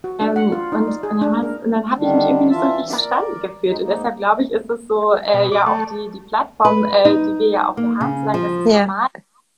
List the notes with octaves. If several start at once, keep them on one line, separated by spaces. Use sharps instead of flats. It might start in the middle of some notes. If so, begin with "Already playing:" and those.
F#4
D4
F#5
F4
D#4
D5
G#4
D4
A#4
D3 D#3 G3 D4
E3 F4 E5 A5
A#4 D5
G#2 G#3 D#4
G#2 A#3 D#4
B2
D5
A3
B4
D#4
A#3
C#3
F3